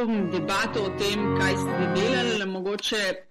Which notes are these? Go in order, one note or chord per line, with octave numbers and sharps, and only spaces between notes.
G#2 D#3 G#3 C#5
F2 C3 D#3 F#4
F#2 C#3 F#3 A#3
G#2 F3 C4 F#4